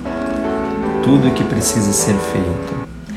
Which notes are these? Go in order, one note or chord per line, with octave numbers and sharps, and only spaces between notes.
E2 C#4 E4
A3
E2 F#4 A4
A3
E2 G4 B4
A3
E2
E2
E2 A4 C#5
G3
E2 B4 D5
E2
C#3
C#3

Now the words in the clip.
Tudo o que precisa ser feito